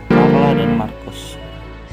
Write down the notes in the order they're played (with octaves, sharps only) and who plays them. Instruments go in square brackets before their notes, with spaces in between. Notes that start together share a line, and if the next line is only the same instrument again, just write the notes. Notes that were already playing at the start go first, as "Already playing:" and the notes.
[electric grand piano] D3 F3 G3 A#3